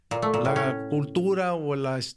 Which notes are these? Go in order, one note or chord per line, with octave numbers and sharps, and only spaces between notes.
A#2
A3
A#2
A2
C#4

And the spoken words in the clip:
la cultura o la,